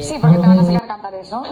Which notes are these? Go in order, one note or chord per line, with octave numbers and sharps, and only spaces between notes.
D#3
F3
F#3
F3